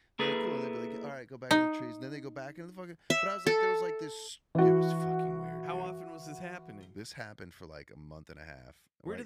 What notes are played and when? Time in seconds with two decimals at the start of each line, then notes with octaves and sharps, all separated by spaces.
0.19 A#3 E4 G#4 A4 B4
1.51 D#4
3.10 E5
3.47 A4
4.55 E3 F#4